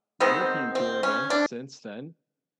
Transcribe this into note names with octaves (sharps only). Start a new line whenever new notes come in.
D#3 G#3 B3 C4
C4
C#4
D4